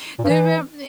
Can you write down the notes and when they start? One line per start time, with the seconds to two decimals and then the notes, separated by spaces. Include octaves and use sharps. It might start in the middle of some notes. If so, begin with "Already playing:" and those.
0.19 A#2
0.24 G2
0.29 E3